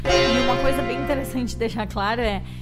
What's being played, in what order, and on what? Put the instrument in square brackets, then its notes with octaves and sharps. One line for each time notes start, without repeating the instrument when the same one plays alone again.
[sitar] C3 C4 F4